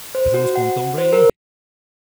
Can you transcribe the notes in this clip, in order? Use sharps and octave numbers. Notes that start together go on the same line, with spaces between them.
C5
F#4
F#5
C5
A#4